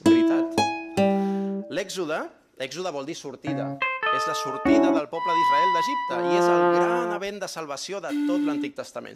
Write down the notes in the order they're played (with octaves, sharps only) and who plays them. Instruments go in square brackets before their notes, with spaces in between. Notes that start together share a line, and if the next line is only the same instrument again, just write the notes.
[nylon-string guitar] E4
G#5
G3
[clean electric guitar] C#3
C5
A4 D#5
[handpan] C#4 D4 E4 [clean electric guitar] F#4
[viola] B5
F3
[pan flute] D4